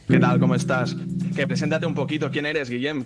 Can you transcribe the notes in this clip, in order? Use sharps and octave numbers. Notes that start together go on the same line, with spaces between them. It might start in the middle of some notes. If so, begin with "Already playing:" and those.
C3 E3 F#3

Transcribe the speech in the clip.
¿Qué tal? ¿Cómo estás? Que preséntate un poquito, ¿quién eres, Guillem?